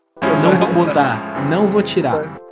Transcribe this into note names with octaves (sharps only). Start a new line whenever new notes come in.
A2 F3 G#3 C#4 E4
F#2 C#3 E3 G3 C4